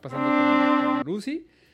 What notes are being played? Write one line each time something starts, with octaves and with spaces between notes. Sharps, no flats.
C4 D4